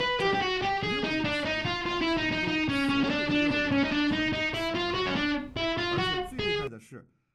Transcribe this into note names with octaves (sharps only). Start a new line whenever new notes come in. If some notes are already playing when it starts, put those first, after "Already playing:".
B4
G4
G4
F#4
G4
G#4
D#4
D4
D#4
F4
F4
E4
D#4
D#4
D#4
C#4
C#4
C#4
D4
D4
D4
C#4
D#4
D4
D#4
D#4
E4
F4
F#4
C#4
D4
E4
F4
F#4
G#4